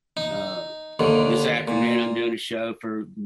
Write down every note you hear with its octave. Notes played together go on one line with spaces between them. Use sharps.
D#4
D#2 D3 D#3
A#2